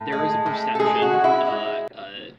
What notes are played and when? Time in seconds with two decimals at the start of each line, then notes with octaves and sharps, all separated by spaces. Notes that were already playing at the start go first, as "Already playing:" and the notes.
Already playing: A2
0.12 G#3
0.46 A2
0.75 A4
0.79 G#3 G#4
1.02 F#4
1.13 G#3
1.24 E4
1.47 G#3